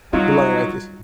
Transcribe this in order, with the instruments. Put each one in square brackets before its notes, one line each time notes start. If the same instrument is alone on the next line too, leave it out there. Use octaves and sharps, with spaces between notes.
[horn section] F#3 [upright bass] G3 [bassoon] D#4 [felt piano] F4